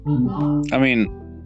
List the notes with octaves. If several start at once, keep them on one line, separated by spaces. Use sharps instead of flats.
D3
B2
G3
D3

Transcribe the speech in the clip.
fuck off. I mean,